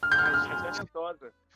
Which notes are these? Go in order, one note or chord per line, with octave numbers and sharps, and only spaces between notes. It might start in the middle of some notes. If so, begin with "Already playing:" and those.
F6
G6
F6
G6
F6